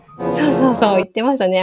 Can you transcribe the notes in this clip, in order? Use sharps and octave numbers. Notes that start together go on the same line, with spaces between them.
E2 C#3 F3 B3
A#3
A3
A#3
E3 G3 G#3